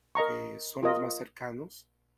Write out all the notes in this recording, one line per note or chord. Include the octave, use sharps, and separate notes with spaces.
A#4 D#5 A#5 C#6
F4 A#4 D#5